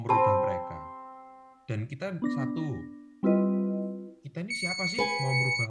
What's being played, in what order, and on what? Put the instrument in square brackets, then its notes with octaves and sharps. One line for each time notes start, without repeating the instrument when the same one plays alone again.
[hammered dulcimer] C4 [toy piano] G4 A5 [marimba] B5
[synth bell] B3 D4 A#6
G3 C4 E4 F4 B4 D#5
[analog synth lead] C#7
[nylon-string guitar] B4 G#5